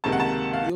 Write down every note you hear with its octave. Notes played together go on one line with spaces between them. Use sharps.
C#2 C3 D#3 A#3 A5
F#5
A5
F5